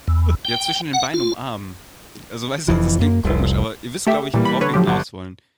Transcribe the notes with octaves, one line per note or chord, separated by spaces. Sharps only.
E2
G5
F#5
F4
F1 F2 E3
F#2 A#3
F1 C2
A3 G4 E5
A#2 E3 G3 A#3
B5
D3 B4 C#5
F3 F#3 G4
G1 F#5 A5